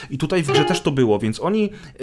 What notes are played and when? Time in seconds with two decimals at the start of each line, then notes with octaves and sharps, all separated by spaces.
0.48 G4
0.54 F4 G#4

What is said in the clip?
I tutaj w grze też to było, więc oni e,